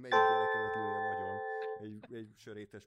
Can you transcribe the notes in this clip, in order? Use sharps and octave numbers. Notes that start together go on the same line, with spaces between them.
A4 C5 G5 A6